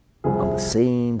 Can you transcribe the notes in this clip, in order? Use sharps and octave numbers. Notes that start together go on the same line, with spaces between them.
C2 C3 F3 G#4 G#5